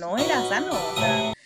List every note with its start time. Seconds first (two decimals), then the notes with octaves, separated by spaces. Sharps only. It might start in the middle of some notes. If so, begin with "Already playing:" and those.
0.18 C#4 D#4 F#4 B4
0.71 G4 A4 B4
0.96 A2 C3 A3 D#6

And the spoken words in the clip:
no era sano, o sea,